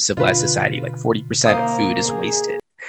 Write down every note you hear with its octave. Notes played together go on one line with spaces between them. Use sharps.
B2 D3 D4 F4 B4
A#3 C5 F5 D#6
G#4